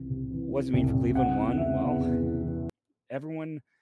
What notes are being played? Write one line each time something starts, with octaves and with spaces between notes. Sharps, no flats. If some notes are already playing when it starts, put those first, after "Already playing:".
Already playing: C2 C3 E3
C3
E3
E3
C2
C2
C#3 F#5
E2
C#3 E5
E2
E2
E3
E3